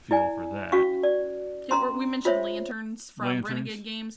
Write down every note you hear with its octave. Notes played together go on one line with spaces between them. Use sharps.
E4 D5 G#5
C#4 F#4 F5 C#6
D5
C#4 A#5 C6
F4 C5 C#5 E5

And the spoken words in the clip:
feel for that. Yeah, or we mentioned lanterns from Lanterns, Renegade Games.